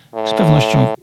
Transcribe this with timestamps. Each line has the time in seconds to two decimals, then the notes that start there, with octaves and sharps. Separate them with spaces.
0.15 A2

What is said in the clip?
z pewnością